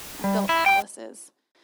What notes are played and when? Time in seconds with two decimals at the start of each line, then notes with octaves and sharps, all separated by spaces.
0.24 G3
0.49 E4
0.66 G5